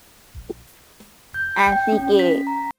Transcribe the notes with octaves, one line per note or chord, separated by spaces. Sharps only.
G6
G5
C#4
B6
A#5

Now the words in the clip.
Así que